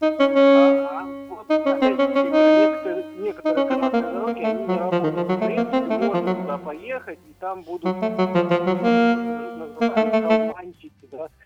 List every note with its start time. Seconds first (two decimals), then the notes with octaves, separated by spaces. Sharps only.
0.02 D#4
0.20 C#4
0.35 C#4
1.50 D#4
1.66 C#4
1.82 C4
1.99 C#4
2.15 C#4
2.31 D#4
3.45 D#4
3.57 C#4
3.70 C4
3.82 C4
3.93 A#3
4.26 A#3
4.43 A3
4.67 F#3
4.91 F3
5.03 D#3
5.16 F3
5.29 F#3
5.41 A3
5.57 A#3
5.73 C4
5.90 A3
6.01 A#3
6.14 F3
6.26 F#3
7.85 F#3
8.02 A3
8.18 F#3
8.34 F3
8.51 F3
8.66 F#3
8.83 A#3
9.81 A#3
9.96 A3
10.12 A3
10.29 A3